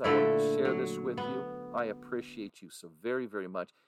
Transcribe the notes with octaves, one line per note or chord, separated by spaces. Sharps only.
A#2 D3 A3 E4
F#3
B3